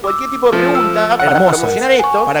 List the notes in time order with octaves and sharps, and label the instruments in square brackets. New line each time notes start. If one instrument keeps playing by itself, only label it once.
[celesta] D6 E6
[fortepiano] F3 A3
[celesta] E6
[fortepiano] F#5
[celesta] A#4
G#5 C#6